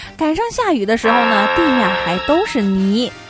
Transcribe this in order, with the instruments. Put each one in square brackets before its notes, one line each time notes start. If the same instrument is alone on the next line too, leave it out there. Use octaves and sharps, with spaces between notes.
[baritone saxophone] F2 [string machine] A#5 E6 G#6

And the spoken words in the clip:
赶上下雨的时候呢，地面还都是泥。